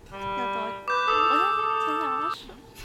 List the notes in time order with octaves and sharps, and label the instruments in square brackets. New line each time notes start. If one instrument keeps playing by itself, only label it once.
[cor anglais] G3
[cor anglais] B4 [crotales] D6 G6
[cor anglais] A4 [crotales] D#6
[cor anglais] A4